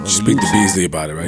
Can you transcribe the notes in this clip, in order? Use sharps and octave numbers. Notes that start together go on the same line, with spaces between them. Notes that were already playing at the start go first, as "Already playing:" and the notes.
Already playing: G#3
G#3 A#5
G#5
G5 A#5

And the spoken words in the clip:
On Speak to. Beasley about it, right?